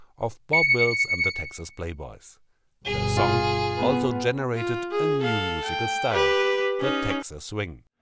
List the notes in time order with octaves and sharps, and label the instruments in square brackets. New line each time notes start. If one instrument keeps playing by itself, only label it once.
[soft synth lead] C#7
[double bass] G1 B2 [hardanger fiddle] G#4
[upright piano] F4
[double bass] B3
[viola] F4
G#4
A4 F5
G5
G4 B4
C#4 D#4